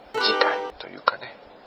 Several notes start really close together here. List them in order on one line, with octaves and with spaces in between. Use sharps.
A4 B4 G4 D#4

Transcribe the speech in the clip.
次回というかね。